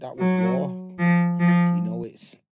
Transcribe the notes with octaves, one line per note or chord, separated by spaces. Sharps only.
F#3
F3
F3